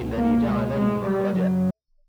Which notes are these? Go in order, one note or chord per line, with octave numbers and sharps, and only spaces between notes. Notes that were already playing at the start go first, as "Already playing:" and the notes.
Already playing: C#2 B2
A#3
G#3
G#3
G3
F#2 C#3 F#3